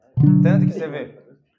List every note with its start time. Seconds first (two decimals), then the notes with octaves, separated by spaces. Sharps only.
0.17 B2
0.20 D3
0.23 D4
0.26 F#3